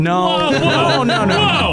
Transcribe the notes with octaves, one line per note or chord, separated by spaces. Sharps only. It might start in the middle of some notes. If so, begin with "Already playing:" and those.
Already playing: D#3
C#3
C3
C#3
F#2
F2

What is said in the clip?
No, Whoa, whoa, no, no, no, whoa!